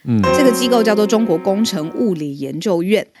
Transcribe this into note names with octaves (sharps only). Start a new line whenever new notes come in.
F#3 C4 C5